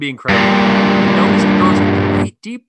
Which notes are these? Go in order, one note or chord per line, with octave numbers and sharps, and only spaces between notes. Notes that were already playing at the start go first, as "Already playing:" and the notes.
G2 A#2